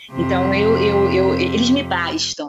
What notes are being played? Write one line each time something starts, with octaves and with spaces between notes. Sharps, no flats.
F2 C3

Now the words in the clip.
Então, eu, eu, eu, eles me bastam,